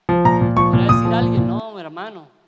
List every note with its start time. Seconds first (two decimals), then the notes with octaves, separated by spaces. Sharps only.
0.09 F3
0.25 A#2 A#5
0.41 A#2
0.57 F3 C#6
0.73 A#2
0.89 A#2 D#6
1.05 F3
1.21 A#2
1.37 A#2